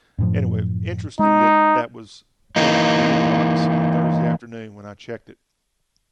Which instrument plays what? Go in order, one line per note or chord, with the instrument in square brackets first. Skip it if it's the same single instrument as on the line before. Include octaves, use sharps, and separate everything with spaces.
[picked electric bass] F#2 A2 F3
[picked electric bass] G#3 [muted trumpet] D#4
[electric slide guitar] E3 A#3 D#4